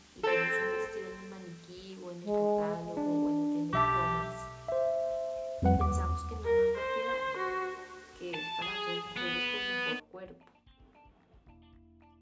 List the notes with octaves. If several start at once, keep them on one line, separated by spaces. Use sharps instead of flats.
C4 A4
G#3
D4
B1 G4 E5 A5
C5 E5
F2 G3 B4 F#5
D#2 D6
A#4
C5
F#4
A5
G#4
B3